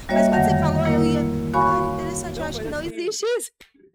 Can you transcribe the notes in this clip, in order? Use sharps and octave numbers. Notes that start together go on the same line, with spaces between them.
G3 A#3 F#4 C#5 D#5 E5
F2 D3 D#3 A3 F#5 A#6
A#3 E4 A#4
F#4 C#5 F5 G#5 B5 C#6